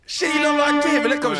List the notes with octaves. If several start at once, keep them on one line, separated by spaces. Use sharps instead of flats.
D4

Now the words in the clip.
Shit, il l'a manqué! Mais là, comme Ouais.